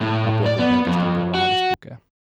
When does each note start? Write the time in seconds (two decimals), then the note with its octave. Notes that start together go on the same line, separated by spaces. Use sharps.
0.01 A2
0.46 D5
0.59 B3
0.86 F2
1.35 F#4